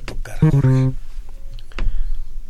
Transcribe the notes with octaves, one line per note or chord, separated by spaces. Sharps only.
D#3
C#3
C3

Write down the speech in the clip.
tocar Jorge.